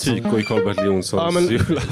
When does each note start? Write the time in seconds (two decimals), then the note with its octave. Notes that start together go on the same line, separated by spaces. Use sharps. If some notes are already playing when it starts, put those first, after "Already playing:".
0.09 A#2
0.25 G#3
0.43 D7
0.57 A#4
0.78 D#5